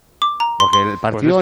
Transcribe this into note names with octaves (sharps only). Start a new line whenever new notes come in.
D6
A#5
C6
C6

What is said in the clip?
Porque el pues partido...